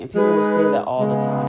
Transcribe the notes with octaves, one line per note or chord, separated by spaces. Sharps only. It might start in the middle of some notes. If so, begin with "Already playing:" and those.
G#3 D#4 G#4 B4
C#3 G#3 B3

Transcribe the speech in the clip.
And people will say that all the time.